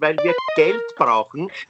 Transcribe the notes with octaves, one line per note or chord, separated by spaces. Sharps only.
D5
B4
C6
D#5
A#4